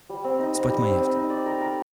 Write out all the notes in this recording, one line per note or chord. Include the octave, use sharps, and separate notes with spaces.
G3
C4
D#4
C4
G3
C4
C4
D#4
D5
A#4
A#4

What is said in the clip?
Spate mai ieftin.